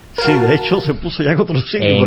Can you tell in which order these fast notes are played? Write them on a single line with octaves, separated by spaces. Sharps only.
A#4 F5 F#4 A5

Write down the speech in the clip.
Sí, de hecho se puso ya en otros sitios.